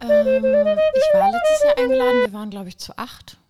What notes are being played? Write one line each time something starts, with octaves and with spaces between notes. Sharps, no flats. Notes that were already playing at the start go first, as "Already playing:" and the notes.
D5
C5
C5
D5
D#5
D#5
C5
D#5
D5
G5
F5
D#5
D5
B4
C5
B4